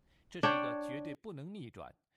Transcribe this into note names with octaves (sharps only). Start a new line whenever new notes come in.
D4 C#5 G5